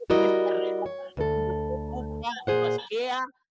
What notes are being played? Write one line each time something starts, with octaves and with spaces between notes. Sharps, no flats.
G3 E4 F#4 A#4 D#5
C#5
D2 A4
A#2 F3 G#4 C5 F#5